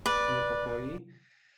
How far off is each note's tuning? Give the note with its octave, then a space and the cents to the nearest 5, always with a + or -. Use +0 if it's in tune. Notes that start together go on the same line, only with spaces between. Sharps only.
B4 -15 D5 +5